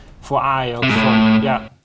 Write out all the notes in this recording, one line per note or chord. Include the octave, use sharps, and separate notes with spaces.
C3
G#2
A2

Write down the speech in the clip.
voor Ajax van, ja,